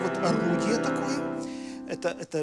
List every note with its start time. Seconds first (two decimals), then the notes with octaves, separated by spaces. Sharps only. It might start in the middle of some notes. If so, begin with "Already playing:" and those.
Already playing: E2 C3 E3 F4
0.10 G3
0.30 A3
0.50 C4
0.69 D4
0.85 C4
1.00 E4